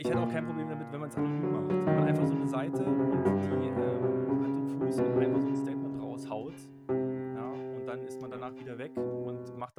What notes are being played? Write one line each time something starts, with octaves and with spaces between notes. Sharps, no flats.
B2
A#2
D3
F#3
F#3
D#3
D3
C#3
C3
C#3
C3
F#2
G2
C3
B2
C3
C#3
C3
B2
C3
C#3
C3
B2